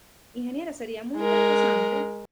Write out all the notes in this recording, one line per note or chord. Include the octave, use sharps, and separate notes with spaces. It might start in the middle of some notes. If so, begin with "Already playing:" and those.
G#3 A#4